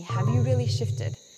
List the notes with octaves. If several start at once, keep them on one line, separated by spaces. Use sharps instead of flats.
A#2
C#3
G#2
G2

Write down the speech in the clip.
Have you really shifted?